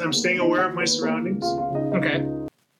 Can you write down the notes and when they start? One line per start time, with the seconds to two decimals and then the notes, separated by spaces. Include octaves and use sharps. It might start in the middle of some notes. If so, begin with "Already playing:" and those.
Already playing: D#2
0.08 B3 B4
0.14 A#3
0.25 B3 B4
0.36 D#2
0.41 D#4 D#5
0.57 D#3 F#4 F#5
0.80 A#3 B3 B4
1.02 D#2 A#3 A#4
1.25 C#2
1.42 F4 F5
1.47 C#2
1.58 F4 F5
1.70 C#3
1.75 D#4 D#5
1.91 C#2 D#4 D#5
2.13 C#2